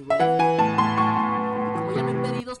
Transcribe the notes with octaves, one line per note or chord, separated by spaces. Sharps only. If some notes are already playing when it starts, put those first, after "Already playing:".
E5
E3 F#5
E3 G#5
A2 A5
A2 C6
A2 C#6
A2
A2
A2
E3
C3
E3